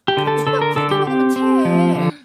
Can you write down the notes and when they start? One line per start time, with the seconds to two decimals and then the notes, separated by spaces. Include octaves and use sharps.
0.08 G4
0.17 D3
0.27 A4
0.47 D3 A4
0.62 A#4
0.76 D3 A4
0.91 G4
1.07 C4 G4
1.36 C4
1.65 F3
1.95 D3